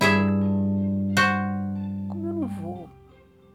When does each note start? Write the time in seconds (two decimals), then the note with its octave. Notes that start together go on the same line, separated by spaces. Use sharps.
0.01 G2 E4 G#4 E5
1.17 F#4 C5